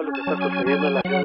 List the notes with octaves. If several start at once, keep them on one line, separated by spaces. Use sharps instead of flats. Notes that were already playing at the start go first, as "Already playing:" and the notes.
Already playing: C#4
A5
F#3
G#5
F#3 G#5
F#3 F#5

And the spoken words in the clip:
a lo que está sucediendo en la Ciudad